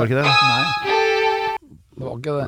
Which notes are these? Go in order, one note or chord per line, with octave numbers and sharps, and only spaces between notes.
G#5 D#6 E6
G4 A4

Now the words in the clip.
var det ikke det? Nei, det var ikke det.